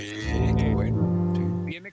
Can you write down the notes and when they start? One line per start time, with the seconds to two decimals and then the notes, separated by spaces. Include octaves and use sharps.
0.24 A1 D2
0.92 G2 F3